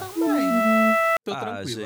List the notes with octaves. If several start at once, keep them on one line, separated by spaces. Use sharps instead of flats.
E4
D4 E5
C#4
A#3
A3